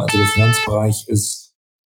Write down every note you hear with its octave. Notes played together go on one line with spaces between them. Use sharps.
A4